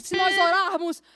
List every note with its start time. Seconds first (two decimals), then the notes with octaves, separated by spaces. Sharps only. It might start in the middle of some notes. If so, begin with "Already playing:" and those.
0.14 G4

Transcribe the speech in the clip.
se nós orarmos,